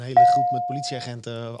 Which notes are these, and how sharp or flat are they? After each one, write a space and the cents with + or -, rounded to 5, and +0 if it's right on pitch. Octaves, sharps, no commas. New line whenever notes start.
F5 +35